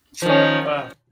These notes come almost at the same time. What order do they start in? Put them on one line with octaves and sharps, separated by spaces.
F3 D#3 C#4